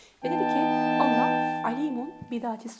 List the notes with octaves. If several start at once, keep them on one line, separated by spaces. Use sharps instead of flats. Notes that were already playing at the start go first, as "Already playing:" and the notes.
E3 B3 D#4 G5 A5